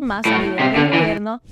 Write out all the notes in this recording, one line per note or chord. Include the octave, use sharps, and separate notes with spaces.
A2
C3
D3
E3